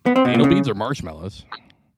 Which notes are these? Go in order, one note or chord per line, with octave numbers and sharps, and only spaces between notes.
B3
C4
B2
A#2
C#3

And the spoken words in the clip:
anal beads or marshmallows?